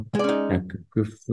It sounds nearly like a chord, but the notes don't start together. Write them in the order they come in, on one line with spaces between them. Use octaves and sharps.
G#3 D5 C#4 D#4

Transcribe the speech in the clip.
някакъв,